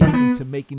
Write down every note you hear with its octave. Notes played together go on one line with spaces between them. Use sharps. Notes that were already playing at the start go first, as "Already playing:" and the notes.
D#3
D4
B3